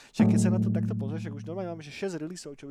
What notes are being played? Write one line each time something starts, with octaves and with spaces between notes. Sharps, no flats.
A2 F#3 G#3 A3